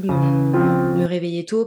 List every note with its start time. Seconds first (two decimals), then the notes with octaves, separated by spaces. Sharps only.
0.09 C#3
0.53 F3 C4 F4